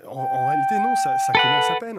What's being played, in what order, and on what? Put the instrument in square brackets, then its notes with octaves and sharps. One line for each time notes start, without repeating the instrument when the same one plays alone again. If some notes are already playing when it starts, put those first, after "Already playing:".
[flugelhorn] G5
[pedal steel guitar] A4 B4 F#5